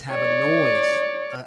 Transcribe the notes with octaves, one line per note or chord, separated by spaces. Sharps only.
C#5 D5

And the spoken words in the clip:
have a noise uh,